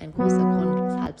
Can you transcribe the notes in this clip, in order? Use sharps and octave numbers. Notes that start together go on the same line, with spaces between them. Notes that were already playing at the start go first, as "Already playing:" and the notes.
F#3 B3